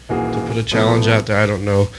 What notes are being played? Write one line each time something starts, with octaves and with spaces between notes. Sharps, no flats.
D#1 E3 A#3 F#4 G#4
B2 F3 A3 B3 E4 A4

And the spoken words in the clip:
To put a challenge out there, I don't know.